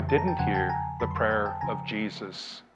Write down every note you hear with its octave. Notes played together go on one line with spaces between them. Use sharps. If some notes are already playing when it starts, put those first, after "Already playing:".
Already playing: F2 C#3 E3
A5
A#5
G5 A5
E2 C#3 F3 F#5 G#5
G5 A5
G#5 A#5
F2 D3 F#3 A5 B5
C6
A5 B5
G#5 A#5
G5 A5
C#3 F3 G#5 A#5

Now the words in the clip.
didn't hear the prayer of Jesus,